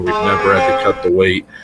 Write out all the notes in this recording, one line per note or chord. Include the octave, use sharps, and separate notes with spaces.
G#3
A#3
B3
C4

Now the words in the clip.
We've never had to cut the weight,